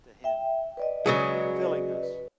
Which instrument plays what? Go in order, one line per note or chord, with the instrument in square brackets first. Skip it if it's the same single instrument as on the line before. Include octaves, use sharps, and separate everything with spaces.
[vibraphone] E5 G5
B4 D5 D#5
[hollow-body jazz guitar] C#3 F#3 G#3
[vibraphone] B4